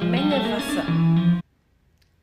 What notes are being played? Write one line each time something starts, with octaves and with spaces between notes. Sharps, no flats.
F3
G3
A3
A#3
C#4
D4
C#4
E3
F3